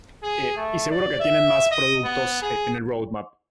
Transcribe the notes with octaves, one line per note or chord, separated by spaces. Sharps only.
G#4
A3
D5
E5
D#5
B3
G#4